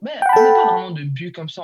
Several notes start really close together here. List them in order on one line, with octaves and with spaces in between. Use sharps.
G5 F#5 B5 A5 A4